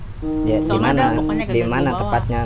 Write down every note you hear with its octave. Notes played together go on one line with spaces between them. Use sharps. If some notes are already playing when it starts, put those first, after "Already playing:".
D#3
E3
D#3
D3
D#3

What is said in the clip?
Di, di mana? di mana tepatnya?